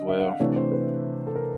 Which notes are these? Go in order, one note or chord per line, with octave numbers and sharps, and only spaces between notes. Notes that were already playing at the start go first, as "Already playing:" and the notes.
Already playing: D3 D#5
E5
F#5
F5
C3 E3 A3 D4 C#5
C5
B4
A4
A#4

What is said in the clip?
well.